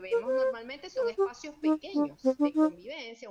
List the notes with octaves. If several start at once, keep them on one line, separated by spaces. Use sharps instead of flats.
A#4
C5
C5
A#4
G4
D#4
D4
C4
D4
D#4